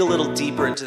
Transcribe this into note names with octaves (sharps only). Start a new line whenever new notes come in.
B2 F#3 B3 E4 A4
B2 F#3 B3 E4